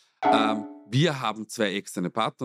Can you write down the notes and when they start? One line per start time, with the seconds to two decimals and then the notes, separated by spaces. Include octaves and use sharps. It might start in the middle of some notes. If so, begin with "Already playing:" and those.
0.23 C#4 D4 G#4 E5 F#5